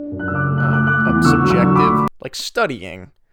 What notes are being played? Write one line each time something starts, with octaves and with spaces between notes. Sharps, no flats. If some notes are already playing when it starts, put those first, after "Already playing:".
Already playing: D4
F#2
F#6
E6
C#3 D6 F#6
A3
F#6
E6
A3 D6 F#6
A3 D6 F#6
E2
D3 C#6 E6
F#3
C#6 E6
D3
B5 D6
A3